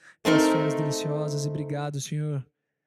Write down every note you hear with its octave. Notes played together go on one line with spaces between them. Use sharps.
A3 C4 D#4 A#4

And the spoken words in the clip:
pelas férias deliciosas e obrigado, Senhor,